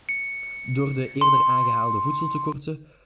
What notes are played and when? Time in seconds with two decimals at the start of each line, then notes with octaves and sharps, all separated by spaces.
0.09 C#7
1.21 C6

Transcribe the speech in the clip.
Door de eerder aangehaalde voedseltekorten